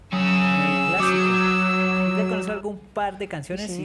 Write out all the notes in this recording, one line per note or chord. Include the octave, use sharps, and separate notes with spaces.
F#3 C#4 G#4 E6
F#3 D6 D#6 G6